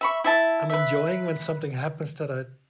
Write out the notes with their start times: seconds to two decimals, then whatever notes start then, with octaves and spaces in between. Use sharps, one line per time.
0.01 E5 B5 C#6
0.24 E4 E5 A5
0.70 B4 E5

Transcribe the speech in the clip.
I'm enjoying when something happens that I